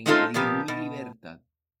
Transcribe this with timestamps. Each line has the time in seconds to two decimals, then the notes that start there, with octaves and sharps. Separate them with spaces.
0.06 G#3 C4 C#4 D#4 F4 A4
0.34 A#2 F3 B3 G4
0.68 B2